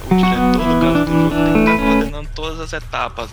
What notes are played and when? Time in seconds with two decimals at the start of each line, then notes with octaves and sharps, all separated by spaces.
0.11 F#3
0.23 F#4
0.35 B3
0.59 E3 E4
0.82 E3
0.95 D4
1.07 E3
1.31 E3 D4
1.55 A3
1.67 B4
1.78 C#4